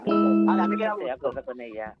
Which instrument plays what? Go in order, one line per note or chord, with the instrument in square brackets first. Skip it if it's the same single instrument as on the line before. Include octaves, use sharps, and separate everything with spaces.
[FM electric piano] G#3 E4 E6